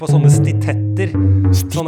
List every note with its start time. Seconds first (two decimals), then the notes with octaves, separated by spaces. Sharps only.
0.09 D3
0.24 D3
0.33 A2
0.39 G#2
1.14 G2
1.24 F#2
1.29 G2
1.44 F#2